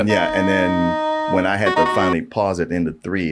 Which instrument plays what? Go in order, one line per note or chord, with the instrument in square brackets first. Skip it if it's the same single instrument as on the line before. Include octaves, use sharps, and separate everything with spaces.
[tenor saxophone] D#4
F#4
D#4
F#4